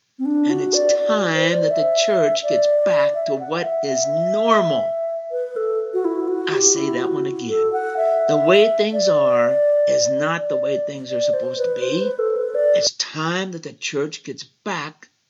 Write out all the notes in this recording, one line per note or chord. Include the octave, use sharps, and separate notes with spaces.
C4
D4
F#4
D5
D5
C5
D5
E5
D5
E5
F#5
E5
E5
B4
A4
F#4
E4
F#4
G4
E4
F#4
A4
F#5
E5
D5
D5
D5
C5
B4
C5
B4
A4
B4
D5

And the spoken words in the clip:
And it's time that the church gets back to what is normal. I say that one again. The way things are is not the way things are supposed to be. It's time that the church gets back